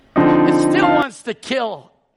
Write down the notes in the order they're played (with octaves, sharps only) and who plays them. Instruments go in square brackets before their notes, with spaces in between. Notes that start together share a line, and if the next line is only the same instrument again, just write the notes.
[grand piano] D3 F3 C4 D#4
F5 A5